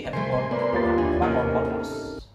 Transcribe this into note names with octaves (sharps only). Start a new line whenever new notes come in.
C3 G3 A3 A#4 C5 G#5 C6
B3 E4 A#4 B4 D5 C6
D#2 A#3 F4 G4 C#5 A6
E2 E3 D4 G#5
C3 D#3 A#3 C#4 A#4
A4